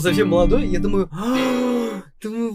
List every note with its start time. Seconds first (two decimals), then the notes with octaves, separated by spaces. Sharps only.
0.07 A#2 G3 D4
1.34 C#4 E4 G4 G#4 A#4 C#5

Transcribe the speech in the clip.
совсем молодой, я думаю, «А, думаю,